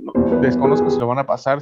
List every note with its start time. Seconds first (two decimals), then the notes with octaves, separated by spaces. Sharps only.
0.14 E2 B2 G3 C5
0.32 B4
0.64 G#4
0.82 G4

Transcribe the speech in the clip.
No, desconozco si lo van a pasar.